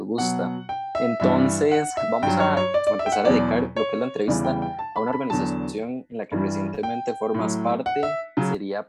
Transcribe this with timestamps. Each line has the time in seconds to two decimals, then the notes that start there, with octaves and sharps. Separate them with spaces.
0.18 B2 F#3 F#5
0.69 G5
0.95 E5
1.20 G2 E3 G3 E5
1.71 F#5
1.97 E5
2.22 G2 F#3 G5
2.40 C#5
2.57 C#5
2.74 D5
2.87 D5
2.99 E5
3.06 G5
3.12 F#5
3.25 E2 B2 F#3 D5
3.76 C#5
4.27 E2 C#3 E3 G3 D5
4.45 G5
4.62 G5
4.79 A5
4.96 B5
5.07 A5
5.13 B5
5.30 E2 D3 F#3 A5
6.31 G2 E3 G3
6.83 G5
7.34 A2 F#3
7.86 F#5
8.03 E5
8.37 C#3 F#3